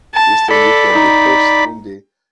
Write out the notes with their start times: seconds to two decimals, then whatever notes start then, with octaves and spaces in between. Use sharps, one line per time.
0.15 A5
0.51 A4 D5 B5
0.92 D#4